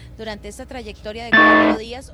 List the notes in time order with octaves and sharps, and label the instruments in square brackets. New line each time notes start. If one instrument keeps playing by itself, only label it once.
[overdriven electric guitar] A3 D#4 [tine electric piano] C#6 A6